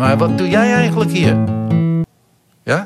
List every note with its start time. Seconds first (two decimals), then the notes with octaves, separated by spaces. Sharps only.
0.05 A2 G#4
0.29 C#4
0.52 G#3
0.76 E3
1.00 C#4
1.23 A2
1.47 A2
1.70 E3